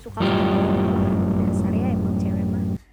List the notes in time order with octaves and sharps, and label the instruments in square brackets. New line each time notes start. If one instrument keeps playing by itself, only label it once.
[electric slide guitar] F#2 A2 G3 F4 G4